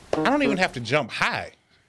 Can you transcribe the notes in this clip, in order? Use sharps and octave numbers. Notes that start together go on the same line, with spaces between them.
D#3
C#3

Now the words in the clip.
I don't even have to jump high.